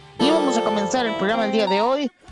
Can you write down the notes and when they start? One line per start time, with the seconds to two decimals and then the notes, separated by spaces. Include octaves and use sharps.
0.20 F3 G3 A#3 A4
1.06 E4
1.34 C4
1.67 A#5